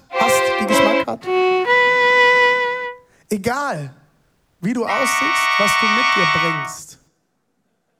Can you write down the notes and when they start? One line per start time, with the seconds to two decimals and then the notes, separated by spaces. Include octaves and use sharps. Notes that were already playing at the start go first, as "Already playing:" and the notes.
0.12 F4 G4 C5
0.69 C#4 E4 C5
1.25 F#4
1.67 B4
4.88 D#5 E5 F#5 A#5 C#6 D6